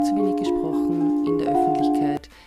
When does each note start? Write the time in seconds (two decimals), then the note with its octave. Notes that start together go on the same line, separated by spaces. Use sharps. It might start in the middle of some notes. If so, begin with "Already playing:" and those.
Already playing: D4 F5
0.20 G#4
0.46 F4
0.73 D4
1.01 D4
1.27 G#4
1.47 F5
1.54 F4 F#5
1.81 D4